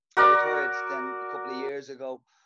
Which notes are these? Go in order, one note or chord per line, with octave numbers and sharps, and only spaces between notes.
F#4 A#4 D5